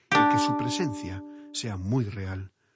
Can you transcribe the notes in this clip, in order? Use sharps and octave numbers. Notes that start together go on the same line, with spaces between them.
D4 G4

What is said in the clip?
y que su presencia sea muy real